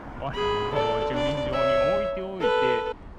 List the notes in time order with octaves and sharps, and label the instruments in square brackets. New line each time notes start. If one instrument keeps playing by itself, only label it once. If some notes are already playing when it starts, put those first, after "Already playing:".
[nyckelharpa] G#4 B5
A4 D5
D4 D5
C#5 E5
A4 B4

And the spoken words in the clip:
あの 駐輪場に置いておいて